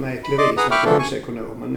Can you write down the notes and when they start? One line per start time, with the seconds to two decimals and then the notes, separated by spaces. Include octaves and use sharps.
0.24 B5
0.38 D5 D#5 C6 D6
0.57 G#4 B4 F#5 A#5 D#6
0.71 E5 G5 B5 C#6 D6 F6
0.85 D3 E3 F3 A3 D4 A4
0.99 G#5 C#6